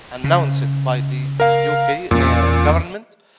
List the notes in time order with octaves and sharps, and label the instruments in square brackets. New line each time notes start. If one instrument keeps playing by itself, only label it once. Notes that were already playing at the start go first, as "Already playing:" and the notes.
[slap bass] C#3
[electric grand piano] A#4 F5
[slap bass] E2 C#4 [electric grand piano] A#2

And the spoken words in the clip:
announced by the UK uh, government,